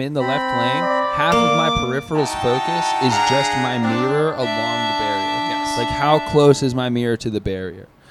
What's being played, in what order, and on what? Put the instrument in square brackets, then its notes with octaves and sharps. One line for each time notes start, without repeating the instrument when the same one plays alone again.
[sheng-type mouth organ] C4 B5
[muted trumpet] D5
[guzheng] A#3 [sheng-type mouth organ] D6
[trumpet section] D#4 E4 F#4 F#5 G5 A5
D4 G#4 F5 F#5 A#5
C4 D4
[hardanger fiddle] D4 E5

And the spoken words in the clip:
in the left lane, half of my peripherals focus is just my mirror along the barrier. Yes. Like how close is my mirror to the barrier?